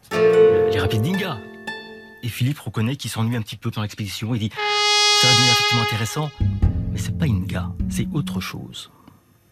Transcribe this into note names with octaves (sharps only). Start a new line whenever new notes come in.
A#2 F3 A3 G4 A4
F#5
A5
A5
G#4
G2
F2 A2
F#3